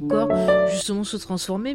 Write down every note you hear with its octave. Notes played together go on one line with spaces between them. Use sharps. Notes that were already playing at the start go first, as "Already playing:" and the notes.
Already playing: D3
C#5
F#3 A3 E5
D5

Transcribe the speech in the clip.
corps justement se transformait.